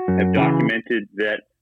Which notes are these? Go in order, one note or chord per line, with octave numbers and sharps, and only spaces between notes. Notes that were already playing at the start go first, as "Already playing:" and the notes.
Already playing: F#4
F#2
C#3 E3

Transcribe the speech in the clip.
have documented that